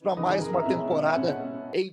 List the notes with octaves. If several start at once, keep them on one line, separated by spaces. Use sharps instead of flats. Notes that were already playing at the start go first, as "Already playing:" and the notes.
Already playing: C#3 E3 D#4
C#3 E3 B3 D#4 D#5
G#4
A#4
E5
B2 G#3 C#4 E5
E5
B2 G#3 C#4 F#5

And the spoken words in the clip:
para mais uma temporada em